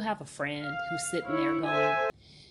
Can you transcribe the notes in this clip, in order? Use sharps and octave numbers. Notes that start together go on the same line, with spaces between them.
F5
E4 C#5
A4 C5 E5 G#5